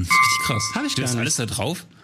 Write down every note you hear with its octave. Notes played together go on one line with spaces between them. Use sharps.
C6 D6 C7 C#7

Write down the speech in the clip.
Das ist richtig krass. Hab ich Steht gar nicht. alles da drauf?